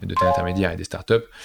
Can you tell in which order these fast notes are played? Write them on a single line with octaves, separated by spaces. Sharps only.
C6 C#5 F5 G#5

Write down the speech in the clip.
intermédiaire et des startups,